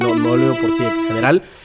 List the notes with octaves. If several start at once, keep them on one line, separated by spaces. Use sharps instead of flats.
F#4
E4
D4
E4